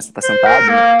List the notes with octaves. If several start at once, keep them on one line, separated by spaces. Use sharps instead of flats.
C5
A#4
A#3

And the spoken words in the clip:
Você está sentado, não,